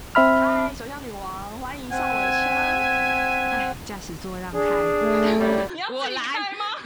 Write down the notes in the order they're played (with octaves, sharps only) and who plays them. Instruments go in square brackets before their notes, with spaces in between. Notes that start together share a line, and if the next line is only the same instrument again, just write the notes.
[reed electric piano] C4 E5 B5 F6
[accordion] C4 F#5 [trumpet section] E5 G#5
[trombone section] D4 G#4
[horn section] A3
[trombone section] F#2 G3